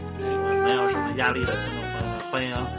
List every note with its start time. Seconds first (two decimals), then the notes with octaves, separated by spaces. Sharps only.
0.15 G4
0.94 D4
1.20 A4
1.34 A#4
1.47 C5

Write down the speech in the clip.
哎我们没有什么压力的听众朋友们，欢迎